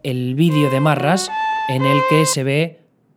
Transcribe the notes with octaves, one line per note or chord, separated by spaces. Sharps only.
C5
F#4
A5
C5